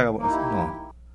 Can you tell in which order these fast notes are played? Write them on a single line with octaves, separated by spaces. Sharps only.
A#3 D#4 E4 G4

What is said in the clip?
haga. No.